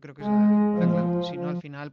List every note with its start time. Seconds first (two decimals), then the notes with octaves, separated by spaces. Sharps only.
0.21 G#3
0.77 F3